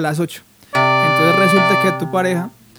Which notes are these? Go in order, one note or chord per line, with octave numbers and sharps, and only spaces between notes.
C3 D5
C3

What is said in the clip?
las 8. Entonces resulta que a tu pareja